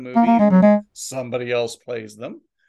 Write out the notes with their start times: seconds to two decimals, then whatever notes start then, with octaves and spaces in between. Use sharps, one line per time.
0.15 A#3
0.26 A#3
0.39 G#3
0.50 F#3
0.62 G#3